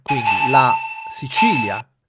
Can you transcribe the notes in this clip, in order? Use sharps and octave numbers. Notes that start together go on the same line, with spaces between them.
G#5
A5
A5